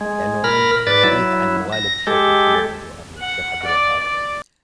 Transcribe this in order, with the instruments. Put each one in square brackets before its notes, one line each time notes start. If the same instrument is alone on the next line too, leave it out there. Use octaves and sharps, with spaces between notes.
[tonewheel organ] G#3
A#2 A#4 B5 F6
G#2 B4 D5 A6
F#3 E4
A#6
G#3 G4 A4
[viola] F#5
D5
D5